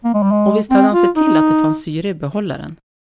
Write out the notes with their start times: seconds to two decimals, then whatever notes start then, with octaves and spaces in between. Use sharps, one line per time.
0.04 A#3
0.14 G#3
0.23 G3
0.32 G#3
0.71 C4
0.93 F4
1.16 D#4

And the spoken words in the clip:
Och visst hade han sett till att det fanns syre i behållaren.